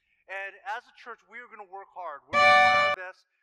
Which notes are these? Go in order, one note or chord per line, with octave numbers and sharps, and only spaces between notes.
D5 F#5